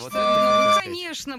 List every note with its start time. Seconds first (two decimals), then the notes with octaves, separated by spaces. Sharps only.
0.13 G#3 D6